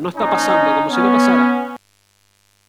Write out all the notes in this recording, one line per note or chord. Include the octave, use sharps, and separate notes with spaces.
A#2 F3 C#4 D#4
B3 C#4